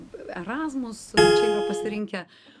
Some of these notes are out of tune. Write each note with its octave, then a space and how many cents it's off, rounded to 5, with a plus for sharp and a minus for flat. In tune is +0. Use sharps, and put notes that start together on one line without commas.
F4 +0 G#4 +5 G#5 +30